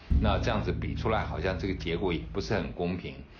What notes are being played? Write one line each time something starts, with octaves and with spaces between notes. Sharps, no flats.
A1 D#2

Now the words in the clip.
那这样子比出来，好像这个结果也不是很公平。